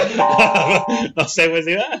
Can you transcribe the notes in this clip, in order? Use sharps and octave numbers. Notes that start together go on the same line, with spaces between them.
D5 G5 G#5 A#5 C6